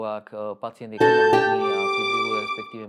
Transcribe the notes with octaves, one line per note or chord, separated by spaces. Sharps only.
F#4 A4 A5 G6
G4
D6